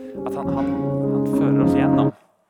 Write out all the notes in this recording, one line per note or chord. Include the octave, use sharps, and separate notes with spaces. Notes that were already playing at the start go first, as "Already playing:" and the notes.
Already playing: C4 G#4
G3 C#4
F3 C#4
C#3
D#4
G#3
C#3
F3
C#3